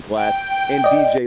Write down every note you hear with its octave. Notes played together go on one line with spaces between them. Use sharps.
G5
D5 D#5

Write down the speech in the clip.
class and DJ